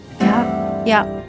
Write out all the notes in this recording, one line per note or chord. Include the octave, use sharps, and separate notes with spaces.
G2 E3 G3 A3 C4 F#5